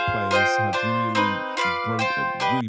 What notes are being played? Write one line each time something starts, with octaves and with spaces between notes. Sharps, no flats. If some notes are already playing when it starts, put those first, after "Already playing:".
Already playing: F4 G#4 C5 F5
F4 C5 D#5 G5
D4 F4 C5
C4 D#4 B4 D#5
F4 B4 D5 F5
F4 C5 G5
D4 G4 B4 D#5